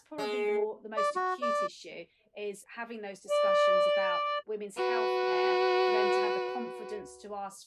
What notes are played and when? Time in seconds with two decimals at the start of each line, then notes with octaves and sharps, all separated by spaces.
0.18 G#3
0.97 D5
1.16 F#4
1.42 D5
3.30 D5
4.77 F#4 B4